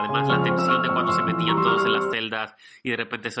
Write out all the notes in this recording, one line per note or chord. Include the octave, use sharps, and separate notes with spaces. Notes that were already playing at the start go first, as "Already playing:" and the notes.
Already playing: G#5 C6
C#3
F2 C#6 F6
C4
E6
C4 C#6 F6
F2
C#6
F2 C6 E6
E3
G3 A#5 C#6
C6 E6
G3 C#6 F6
C#6 F6
C4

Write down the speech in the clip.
Además, la tensión de cuando se metían todos en las celdas y de repente se